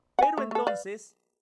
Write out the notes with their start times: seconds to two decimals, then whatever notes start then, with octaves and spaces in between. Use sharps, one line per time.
0.19 F#5 G#5
0.38 A3
0.51 A3 A4
0.67 B4 D5 F5